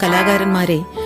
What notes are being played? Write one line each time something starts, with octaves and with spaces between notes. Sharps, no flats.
F3 G3 E4 F4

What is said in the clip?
കലാകാരന്മാരെ